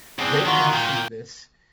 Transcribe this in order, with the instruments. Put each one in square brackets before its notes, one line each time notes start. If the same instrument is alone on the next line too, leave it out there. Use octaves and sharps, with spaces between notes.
[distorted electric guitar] E2 C4 [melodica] D4 G#4
[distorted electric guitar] D#3 [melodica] F4 F#4 A#4
[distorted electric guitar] A#2 [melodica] G5